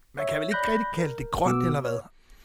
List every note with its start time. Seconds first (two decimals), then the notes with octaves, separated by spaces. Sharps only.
0.19 C#5 E5
0.51 D5 B5 F#6 G6 A#6
0.98 A#4
1.45 B2 B3 F#4 D6 E6
1.84 C#5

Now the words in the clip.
Man kan vel ikke rigtig kalde det grønt, eller hvad?